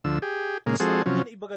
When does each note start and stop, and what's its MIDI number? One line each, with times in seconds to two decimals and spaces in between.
0.04 0.19 38
0.04 0.19 50
0.04 0.19 53
0.04 0.19 88
0.22 0.58 67
0.22 0.58 68
0.66 0.76 46
0.66 0.76 49
0.66 0.76 56
0.66 0.76 58
0.80 1.02 53
0.80 1.02 56
0.80 1.02 60
0.80 1.02 66
0.80 1.02 68
0.80 1.02 69
1.06 1.22 48
1.06 1.22 53
1.06 1.22 54
1.06 1.22 61